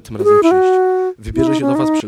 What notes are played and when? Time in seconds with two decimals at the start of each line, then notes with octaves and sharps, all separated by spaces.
0.19 F#4
0.24 G#4
0.43 E4
0.51 F#4
1.34 E4
1.47 D#4
1.61 C#4
1.75 D#4